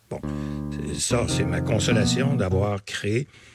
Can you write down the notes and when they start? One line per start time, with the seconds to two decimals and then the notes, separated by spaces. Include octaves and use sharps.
0.23 D2
1.11 D2 B2
1.29 F2 C3 D#3
1.91 B2 F3 A#3 B3
2.51 F#2 B2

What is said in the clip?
Bon. Ça, c'est ma consolation d'avoir créé